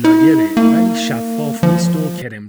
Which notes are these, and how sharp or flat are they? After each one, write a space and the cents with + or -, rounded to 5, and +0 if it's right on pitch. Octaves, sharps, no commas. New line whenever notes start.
E4 -45
A#3 -30
F3 -15